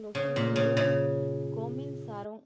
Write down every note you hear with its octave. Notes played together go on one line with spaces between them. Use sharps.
C#3
A#2
C#3
C#3